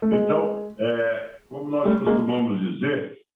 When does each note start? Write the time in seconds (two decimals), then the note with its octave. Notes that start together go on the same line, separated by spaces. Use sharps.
0.02 A3
0.12 G#3
1.85 G3 A3
2.06 G#3 A#3